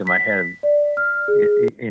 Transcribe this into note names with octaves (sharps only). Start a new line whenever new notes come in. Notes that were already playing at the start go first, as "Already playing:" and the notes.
B6
D5
F6
G#4